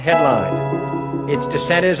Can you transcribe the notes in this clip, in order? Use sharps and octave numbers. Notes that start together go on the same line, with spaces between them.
B3 E5 G#5
C#3
C#3
C#3
C#3
C#3
B3
B3